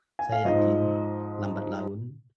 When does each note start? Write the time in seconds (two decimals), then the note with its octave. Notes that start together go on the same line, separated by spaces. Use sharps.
0.19 G#5
0.32 F5
0.45 G#2 F3 D#5